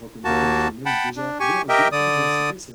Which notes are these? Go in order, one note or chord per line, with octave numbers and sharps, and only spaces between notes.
D#2 A#3 F#4 A5
F#5 G5 A5 B5
D4
G4 G#5 C#6
G4 A#4 D#5 E5 G5
D3 D5 D#6